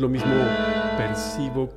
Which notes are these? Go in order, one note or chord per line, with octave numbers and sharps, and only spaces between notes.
G#2 A3 B4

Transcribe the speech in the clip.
lo mismo percibo